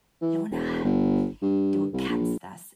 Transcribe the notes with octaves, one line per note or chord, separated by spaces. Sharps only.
E3
E1
G1
G2
C2
A#1